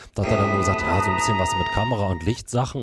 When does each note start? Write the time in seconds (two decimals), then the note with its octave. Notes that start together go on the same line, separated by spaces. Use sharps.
0.24 F#2 A2 C3 B4 A5 D#6
0.82 A#5